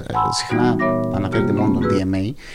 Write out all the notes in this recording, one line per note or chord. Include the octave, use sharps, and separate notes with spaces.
F#5 G#5 A5 B5 C6 E6
E3 G3 B3 D#4 F#4
A#2 B3 C#5 E5 D6 A#6
C3 G3 A#3 F4 G4
A3 B3 C#4
G#2 F#4 G#4 B4 E6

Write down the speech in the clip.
Ε, συχνά αναφέρεται μόνο τον DMA,